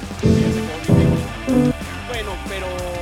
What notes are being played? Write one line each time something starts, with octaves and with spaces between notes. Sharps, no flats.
F#1 E2 C3 A3
F#1 E2 C3
C4
D3 B3